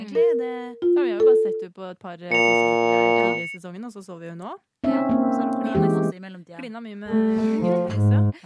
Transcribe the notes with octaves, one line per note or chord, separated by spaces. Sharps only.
A#4
F4
A4
A#2 C#7 F7
C4 C#4 D#4 E5
A#3 C4
E3 G#3 G4
A3
F3
G#2